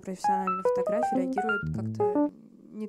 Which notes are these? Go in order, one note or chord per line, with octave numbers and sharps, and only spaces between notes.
G#5
E6
B4
D#5
G5
C4
F#5
F6
D#2
A2
G#4
D4